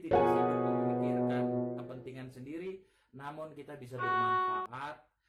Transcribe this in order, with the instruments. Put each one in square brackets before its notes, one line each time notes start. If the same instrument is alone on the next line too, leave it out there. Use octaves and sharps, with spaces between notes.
[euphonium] B2 [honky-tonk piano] F3 F#5 G#5 [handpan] G#4 A#4 C#5
[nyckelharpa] F#4